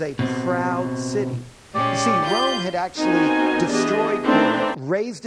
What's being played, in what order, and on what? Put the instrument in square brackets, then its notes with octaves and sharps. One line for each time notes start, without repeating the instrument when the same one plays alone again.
[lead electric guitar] B2 C4
[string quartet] A#2 G#3 C#4 [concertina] G4 D5
[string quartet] F4 B4 G6
[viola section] B3 C4 D#4 F#4 A#4 G#5
E3 B3 D4 G4 G#4 D#5
E3 A3 C4 D4 D#4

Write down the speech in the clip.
a proud city. You see, Rome had actually destroyed Corinth, razed